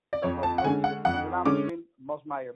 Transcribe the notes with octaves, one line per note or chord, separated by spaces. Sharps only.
D5
F2 C#5
A5
F#5
D3 G#3 C#4 G#5
F#5
F2 F#5
D3 G#3 C#4 D6